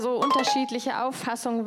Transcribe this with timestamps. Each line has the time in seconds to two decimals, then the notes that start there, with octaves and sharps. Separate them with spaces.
0.22 C#6
0.30 C6
0.39 E5
0.47 G#5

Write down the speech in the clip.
so unterschiedliche Auffassungen,